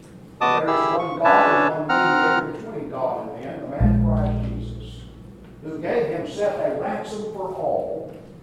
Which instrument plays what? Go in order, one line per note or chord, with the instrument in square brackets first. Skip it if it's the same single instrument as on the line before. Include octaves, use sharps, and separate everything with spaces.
[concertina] B3 F#4 D#5 A5 D6 D#6
E4 G4 G#4 E6
C#6
C#4 D4 B4 C#5 E5 A5
C4 F#5 A#5 F6
[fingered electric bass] A#1 G#3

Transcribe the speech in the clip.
For there is one God and one mediator between God and men, the man Christ Jesus, who gave himself a ransom for all